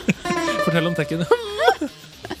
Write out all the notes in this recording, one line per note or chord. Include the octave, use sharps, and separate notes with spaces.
F4
E4
D5
D5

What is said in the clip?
Fortell om Tekken. Er